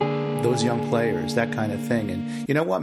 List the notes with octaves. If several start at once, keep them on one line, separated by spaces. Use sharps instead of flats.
D3 A#3 G#4 B4